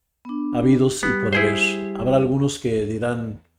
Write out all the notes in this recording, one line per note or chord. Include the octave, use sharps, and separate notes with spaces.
B3 D4
G3 B3 G4
E4 G#4 C5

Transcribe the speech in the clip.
habidos y por haber. Habrá algunos que dirán